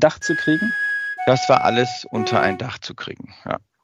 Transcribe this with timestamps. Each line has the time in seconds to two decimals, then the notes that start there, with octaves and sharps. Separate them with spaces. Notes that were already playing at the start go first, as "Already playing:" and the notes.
0.22 G#6
1.18 F#5
2.14 F#4